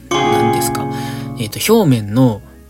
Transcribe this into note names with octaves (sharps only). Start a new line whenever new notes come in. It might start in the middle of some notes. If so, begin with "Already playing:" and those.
A#2 C#3 F4 G#4 G5 C6 D6 C#7